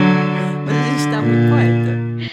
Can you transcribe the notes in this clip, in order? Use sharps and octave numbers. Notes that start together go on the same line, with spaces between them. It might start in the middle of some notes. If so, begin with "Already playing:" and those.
Already playing: D3 F#3
D3
A#2